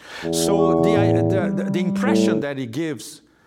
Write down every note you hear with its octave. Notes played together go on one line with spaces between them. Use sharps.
E2
C#6
A2
G3
A2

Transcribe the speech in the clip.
So the, the, the impression that he gives